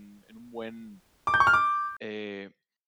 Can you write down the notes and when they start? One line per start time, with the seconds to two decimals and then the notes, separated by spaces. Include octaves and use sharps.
1.27 D6
1.34 G6
1.40 C#6
1.47 F6
1.53 D6